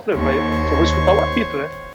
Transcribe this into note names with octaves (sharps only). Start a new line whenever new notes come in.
D#2 C5 C#5